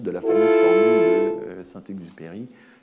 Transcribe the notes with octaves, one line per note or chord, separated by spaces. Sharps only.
E4 F4 A4